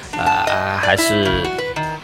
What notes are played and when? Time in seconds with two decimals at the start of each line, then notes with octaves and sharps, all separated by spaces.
0.13 D4
0.26 A5
0.47 D#5
0.83 D5
0.98 E4
1.25 C#3
1.44 F#4
1.58 B4
1.76 D#3